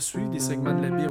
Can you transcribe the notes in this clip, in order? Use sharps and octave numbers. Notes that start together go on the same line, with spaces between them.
C3
C3
F3
F4